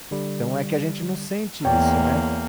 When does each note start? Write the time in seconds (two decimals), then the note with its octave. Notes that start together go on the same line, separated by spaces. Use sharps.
0.11 D3 G3
1.65 E2 A#3 C#5 D5 G5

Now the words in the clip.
Então é que a gente não sente isso, né?